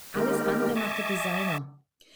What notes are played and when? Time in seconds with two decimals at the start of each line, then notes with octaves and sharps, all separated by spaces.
0.15 D#3 G#3 A#3 C4 G4 A#4
0.75 D#5 E5 G#5 A5 C#6 D6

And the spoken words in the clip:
Alles andere macht der Designer.